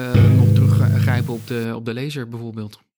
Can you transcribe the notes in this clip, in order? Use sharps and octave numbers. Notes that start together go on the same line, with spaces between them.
G#2 C3 D#3 E3